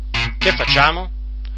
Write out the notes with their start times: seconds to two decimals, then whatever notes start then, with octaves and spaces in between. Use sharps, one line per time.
0.15 A#2
0.42 B2
0.68 C#3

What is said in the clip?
Che facciamo?